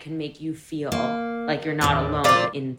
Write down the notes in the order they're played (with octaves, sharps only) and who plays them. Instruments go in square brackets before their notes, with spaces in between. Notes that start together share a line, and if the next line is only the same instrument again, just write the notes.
[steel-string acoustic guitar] A#3
D#2 A2 D4
[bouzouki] A#2 F4 D5 [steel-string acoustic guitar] C5 F5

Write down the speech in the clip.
can make you feel like you're not alone in